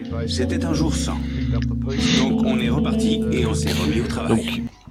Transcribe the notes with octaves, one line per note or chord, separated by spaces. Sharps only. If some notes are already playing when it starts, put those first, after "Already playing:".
Already playing: A#3 C4
F2 D3
B3 C#4
C#2 C#3 E3 A#3 C4
C#2 B2
D#2 C#3 E3 A3 B3
A#3 C4
A3 B3
A#3
D2 C#3 E3 A#3
A3 B3
A3 B3
E2 C3 D#3
D2 D3 A#3
A#3
C3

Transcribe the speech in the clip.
c'était un jour sans. Donc on est reparti et on s'est remis au travail. Donc,